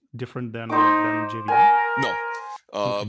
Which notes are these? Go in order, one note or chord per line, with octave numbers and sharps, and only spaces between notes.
D#4 C5 D6
A#4 G#5